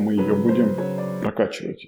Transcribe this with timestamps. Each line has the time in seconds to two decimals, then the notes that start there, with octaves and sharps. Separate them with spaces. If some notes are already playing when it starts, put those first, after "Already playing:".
0.17 C#3 F#3 B4
0.48 C5
0.78 C#3 F#3 C#5
0.98 D5